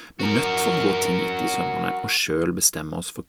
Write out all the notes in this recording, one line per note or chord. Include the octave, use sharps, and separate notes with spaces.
F#4 A#4